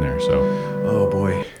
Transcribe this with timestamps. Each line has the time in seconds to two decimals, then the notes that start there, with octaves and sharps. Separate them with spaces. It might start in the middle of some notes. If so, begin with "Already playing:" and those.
Already playing: A3 B3 B4
0.08 E3 G3
0.27 D3 F#3
0.45 G3 B3
0.58 B3
0.63 F#3 A3
0.81 G3 B3
0.98 A3 C4
1.17 G3 B3